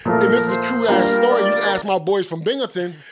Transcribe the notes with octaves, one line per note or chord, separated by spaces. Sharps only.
A#2 F3 A3 A#4
C5
G3 A#3 D4 F4 A#4
D5
A#4